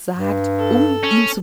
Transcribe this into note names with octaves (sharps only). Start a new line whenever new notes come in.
G2
A4
C#4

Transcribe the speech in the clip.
sagt, um ihn zu